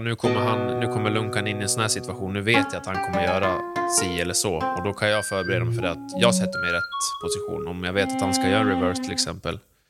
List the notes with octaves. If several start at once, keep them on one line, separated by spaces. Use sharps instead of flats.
B2 D#5 A5
C#4
G4
G3
G#5
F4
F4
A#4
C4
G6
A#2
C#4
F#3
F6
C#6
G#4
C4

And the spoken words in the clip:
nu kommer, han, nu kommer Lunkan in i en sån här situation, nu vet jag att han kommer göra si eller så. Och då kan jag förbereda mig för det att jag sätter mig i rätt position. Om jag vet att han ska göra en reverse till exempel,